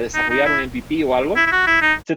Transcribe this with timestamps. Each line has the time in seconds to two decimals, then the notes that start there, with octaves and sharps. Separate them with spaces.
0.15 D#4
0.30 D#4
0.46 E4
1.36 E4
1.47 E4
1.52 F#4
1.67 E4
1.82 D#4